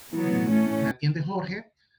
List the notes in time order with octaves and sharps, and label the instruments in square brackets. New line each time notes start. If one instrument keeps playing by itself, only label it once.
[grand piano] E3 [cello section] F#3 B3
[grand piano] A2
[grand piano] E3 [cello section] A3 C#4
[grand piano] A2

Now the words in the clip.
mm, me atiende Jorge